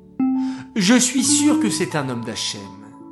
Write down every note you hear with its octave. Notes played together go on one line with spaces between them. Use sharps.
C4
C#4
D4
D4
D#4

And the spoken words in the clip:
Je suis sûr que c'est un homme d'Hachem,